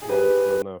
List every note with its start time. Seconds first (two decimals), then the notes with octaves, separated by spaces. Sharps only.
0.02 G#4
0.09 G4 B4